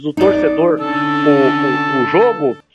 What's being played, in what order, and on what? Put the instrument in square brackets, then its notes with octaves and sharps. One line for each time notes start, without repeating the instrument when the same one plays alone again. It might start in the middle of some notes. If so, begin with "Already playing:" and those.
[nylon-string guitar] D#4 D5
[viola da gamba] D3 C#4 [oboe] A4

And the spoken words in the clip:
do torcedor o, o, o jogo,